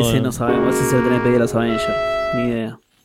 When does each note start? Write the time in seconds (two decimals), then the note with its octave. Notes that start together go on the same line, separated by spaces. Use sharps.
0.47 C#3 G#3 A#3 F#4
1.69 E5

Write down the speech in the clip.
Ese no sabemos, ese se lo tenés que pedir a los Avengers. Ni idea.